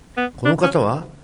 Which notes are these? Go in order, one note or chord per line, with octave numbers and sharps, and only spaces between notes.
B3
D4
C#4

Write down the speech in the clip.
この方は